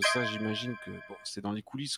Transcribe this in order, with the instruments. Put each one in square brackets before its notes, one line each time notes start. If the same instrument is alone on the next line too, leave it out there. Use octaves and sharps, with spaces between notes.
[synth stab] D#5 E5 C6 G6 G#6 D7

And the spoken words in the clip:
ça j'imagine que bon c'est dans les coulisses